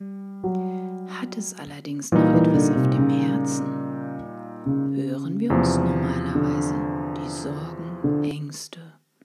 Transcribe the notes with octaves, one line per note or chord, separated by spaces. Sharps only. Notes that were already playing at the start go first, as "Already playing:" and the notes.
Already playing: G3
F#3
A#2 E3 G3 A#3 D#4
E3
D3
C3
C#3
C#3
E2 C3 F3
D3
D3